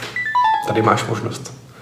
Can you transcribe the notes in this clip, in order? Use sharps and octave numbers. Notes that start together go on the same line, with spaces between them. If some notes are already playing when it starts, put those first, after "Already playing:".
B6
A6
B5
A5
G#5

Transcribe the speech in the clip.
tady máš možnost.